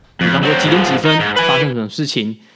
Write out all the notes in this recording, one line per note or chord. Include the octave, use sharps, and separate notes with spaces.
F2
F#3 C4
G#2 F3
D#4
G#2
B4 G#5